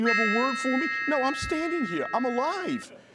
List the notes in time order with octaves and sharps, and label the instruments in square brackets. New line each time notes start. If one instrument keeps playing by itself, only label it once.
[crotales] E6 G#6 A#6 C7 E7